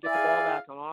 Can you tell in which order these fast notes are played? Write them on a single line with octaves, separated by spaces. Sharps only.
D5 E4 G#5 F5 G#4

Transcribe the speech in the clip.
get the ball back on